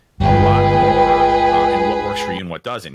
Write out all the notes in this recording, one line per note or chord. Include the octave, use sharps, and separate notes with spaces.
G1 C#2 G2 G#4 B4 G5